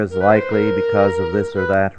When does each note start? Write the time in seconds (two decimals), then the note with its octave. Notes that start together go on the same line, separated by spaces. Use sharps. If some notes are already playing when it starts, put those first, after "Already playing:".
0.10 A#4
0.20 B4
0.30 C5
0.51 A#4
1.54 B4